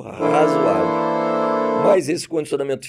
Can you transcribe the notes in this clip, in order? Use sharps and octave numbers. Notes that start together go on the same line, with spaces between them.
E3 A#3 D4 E4 A4 C5